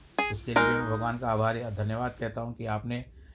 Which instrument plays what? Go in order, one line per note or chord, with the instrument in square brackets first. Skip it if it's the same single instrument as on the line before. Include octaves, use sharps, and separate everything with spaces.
[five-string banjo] G#4
G#3 D#4 A#4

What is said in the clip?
उसके लिए भी मैं भगवान का आभार या धन्यवाद कहता हूँ कि आपने